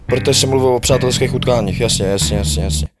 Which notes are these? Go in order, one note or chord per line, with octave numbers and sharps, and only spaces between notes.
G2 C3
F1 G#2 D3
D2 D#3 E3